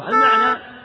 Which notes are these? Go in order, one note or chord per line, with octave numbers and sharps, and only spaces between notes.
A4